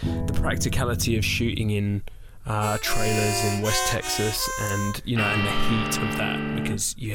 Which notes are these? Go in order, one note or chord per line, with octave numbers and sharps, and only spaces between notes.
G1 E2 E3
A4
G3 F4
F#4 C5
D#4 F#4
C5
D2 G4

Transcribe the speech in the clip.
the practicality of shooting in uh, trailers in West Texas, and you know, and the heat of that because you